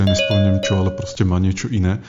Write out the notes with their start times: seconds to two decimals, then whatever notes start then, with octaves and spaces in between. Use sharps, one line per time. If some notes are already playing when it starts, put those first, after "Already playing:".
0.07 D#5
0.19 C#5
0.31 D#5
0.63 C#5